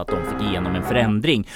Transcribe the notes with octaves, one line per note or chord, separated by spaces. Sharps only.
C3 G#4
C2
C2
C2
G#3 F#4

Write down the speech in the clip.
att de fick igenom en förändring.